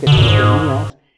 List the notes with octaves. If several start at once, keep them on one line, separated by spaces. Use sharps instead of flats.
D3
B2
F#2
A#2
G#2